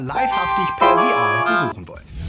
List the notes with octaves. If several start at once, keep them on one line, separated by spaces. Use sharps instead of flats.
G5 A5
G4 C6
E4 F4 G4 G#4 C5
C#5 D5 G#5
F3 F4